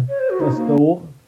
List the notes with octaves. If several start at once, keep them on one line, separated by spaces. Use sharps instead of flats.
C#5
C5
F#4
D#4
A#3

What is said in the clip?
nästa år.